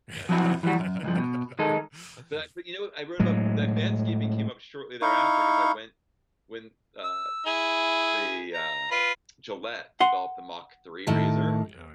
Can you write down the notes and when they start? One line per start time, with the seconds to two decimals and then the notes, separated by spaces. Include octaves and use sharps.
0.29 F3 F#3 C4 E4 F#4
0.63 E3 F3 G3 F#4
0.80 F#2
1.03 C#2 G2 F3
1.18 B2
1.59 D#3 G#3 D#4 A4
3.19 A2 F#3 G#3
5.02 D#4 E4 F5 C#6
7.03 E6
7.46 E4 G#4
8.54 A#5
8.91 F4 B4
10.00 F#5 C6
11.07 A2 D#3 A5